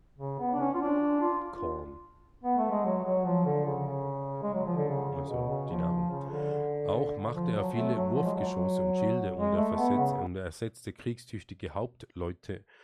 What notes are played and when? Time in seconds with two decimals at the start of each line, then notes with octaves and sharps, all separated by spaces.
0.19 C#3
0.39 B3
0.53 D4
0.60 C#4
0.74 F4
0.81 D4
1.21 F4
2.44 B3
2.58 A3
2.70 G#3
2.85 F#3
3.05 F#3
3.25 F3
3.46 D3
3.66 C#3
3.86 C#3
4.43 G#3
4.54 F#3
4.66 F3
4.77 D3
4.89 C#3
5.09 C#3
5.29 B2
5.49 C#3
5.70 F3
6.10 C#3
6.31 D3
7.33 F3
7.54 F#3
7.74 A3
7.94 F#3
8.14 F3
8.25 G#3
8.35 F#3
9.37 G#3
9.57 A3
9.77 B3
9.98 C#3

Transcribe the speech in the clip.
Korn. Also die Nahrung. Auch machte er viele Wurfgeschosse und Schilde und er, versetzte, und er ersetzte kriegstüchtige Hauptleute